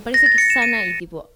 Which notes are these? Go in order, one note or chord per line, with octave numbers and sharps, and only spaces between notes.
A#6
A6
C#7
E7
D#7